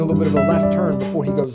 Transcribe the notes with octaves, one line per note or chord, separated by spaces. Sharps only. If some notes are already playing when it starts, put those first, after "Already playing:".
Already playing: E3 G3
G2
E5
G3 E5
D5
G3
G3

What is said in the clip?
a little bit of a left turn before he goes